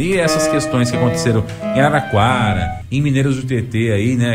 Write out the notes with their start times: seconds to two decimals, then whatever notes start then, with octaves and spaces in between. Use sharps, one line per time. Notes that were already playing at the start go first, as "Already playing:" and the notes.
0.24 D#3 D#5
0.92 E3
1.60 G#3 E5
1.94 G5
2.28 G#3 F#5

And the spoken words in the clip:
E essas questões que aconteceram em Araquara, em Mineiros do Tietê aí, né?